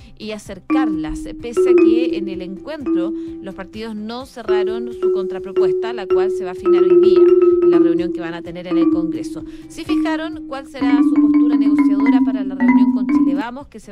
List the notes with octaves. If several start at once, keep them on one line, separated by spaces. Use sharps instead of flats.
D#4
F#4
F4
E4
E4
F#4
F#4
F#4
F#4
F4
F#4
F4
F#4
F4
F#4
F4
F4
E4
E4
D#4
D#4
C#4
D4
D#4
D4
D4
C#4
D4
C#4
C#4
C4
B3
C4
B3
D4
C#4